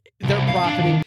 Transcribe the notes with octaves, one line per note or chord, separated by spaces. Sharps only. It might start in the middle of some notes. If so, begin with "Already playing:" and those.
C2
F5
D4
D#3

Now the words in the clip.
they're profiting.